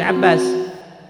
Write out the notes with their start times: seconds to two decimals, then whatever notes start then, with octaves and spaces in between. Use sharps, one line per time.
0.09 F#4
0.16 C4
0.24 F#4